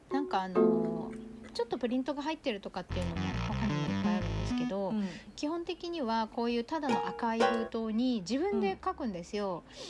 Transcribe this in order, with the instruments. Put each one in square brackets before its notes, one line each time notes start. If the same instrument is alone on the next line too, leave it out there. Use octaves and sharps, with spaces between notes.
[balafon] F#4
A3 B3 F4 F#4 A4
[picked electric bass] F1
F#2
A#1
C2
D3
G2
G#3
G#1
B3
[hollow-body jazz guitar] A#4 G#5 A#5
F4 A#4 B4 C#5 E5 G5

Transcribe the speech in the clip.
なんかあのちょっとプリントが入ってるとかっていうのも他にもいっぱいあるんですけど、うん。基本的にはこういうただの赤い封筒に自分で書くんですよ。